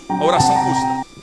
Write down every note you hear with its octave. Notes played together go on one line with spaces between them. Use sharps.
F#3 G5 A#5
C3 F#5 A5
G5 A#5
C3
G5 A#5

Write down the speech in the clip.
A oração custa.